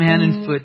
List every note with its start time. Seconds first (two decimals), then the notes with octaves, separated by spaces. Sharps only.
0.08 G#3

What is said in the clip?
hand and foot,